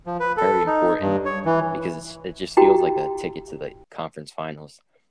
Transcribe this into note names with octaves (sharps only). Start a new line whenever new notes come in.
F3
B4
A4
D#4
G2
C#5
E3
E4 F#4 G4 G5 A#5